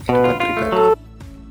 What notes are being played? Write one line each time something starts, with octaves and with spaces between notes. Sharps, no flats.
B2 B4
F4
F4
A3
F#3 A4